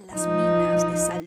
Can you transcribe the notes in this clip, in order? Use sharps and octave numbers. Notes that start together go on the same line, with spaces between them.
F3 D#4